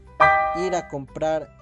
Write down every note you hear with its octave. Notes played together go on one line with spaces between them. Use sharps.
D#5 G5 D6 G6 B6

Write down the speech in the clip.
Ir a comprar